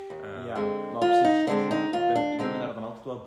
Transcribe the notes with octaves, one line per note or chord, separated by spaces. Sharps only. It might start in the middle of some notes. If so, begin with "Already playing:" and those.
Already playing: G4
D#2
D3 G#3 C4
D#2 F4
D#4
D3 G#3 C4 D4
D#4
D#2 F4
D4
D3 G#3 C4 D#4